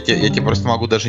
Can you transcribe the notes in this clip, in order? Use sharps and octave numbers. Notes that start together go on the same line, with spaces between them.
F3
C#3
G3
C#3
G2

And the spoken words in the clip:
тебе, я тебе просто могу даже